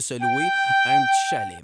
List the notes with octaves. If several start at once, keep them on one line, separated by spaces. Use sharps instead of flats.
G5